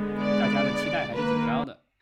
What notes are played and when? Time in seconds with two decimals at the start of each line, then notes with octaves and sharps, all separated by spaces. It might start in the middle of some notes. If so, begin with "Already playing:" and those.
Already playing: D3 G#3 B3
0.19 D5
1.13 D#3 A#3 B4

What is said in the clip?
大家的期待还是挺高的